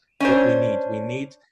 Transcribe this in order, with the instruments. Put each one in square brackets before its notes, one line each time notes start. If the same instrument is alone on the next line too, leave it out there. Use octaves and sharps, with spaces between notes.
[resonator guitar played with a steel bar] C#4 D4 C5